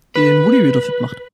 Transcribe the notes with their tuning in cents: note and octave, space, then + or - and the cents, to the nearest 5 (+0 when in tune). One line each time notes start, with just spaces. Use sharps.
B4 -15